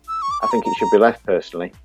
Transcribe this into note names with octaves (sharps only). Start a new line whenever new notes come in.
E6
C#6
D6
C#6
A#5
A#5
A#5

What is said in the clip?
I think it should be left personally.